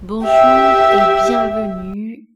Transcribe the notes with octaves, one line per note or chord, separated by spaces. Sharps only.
G4 E5